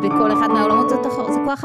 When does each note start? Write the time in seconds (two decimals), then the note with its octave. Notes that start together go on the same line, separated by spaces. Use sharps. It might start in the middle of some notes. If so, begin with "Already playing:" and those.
Already playing: D3 A3 C#6
0.11 D3 D6
0.30 D6
0.49 A3 C#6
0.70 C#6
0.88 B3
1.27 D4